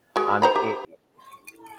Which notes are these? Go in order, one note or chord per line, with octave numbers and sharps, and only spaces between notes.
G#3 F#4
C5 A#5 B5
G4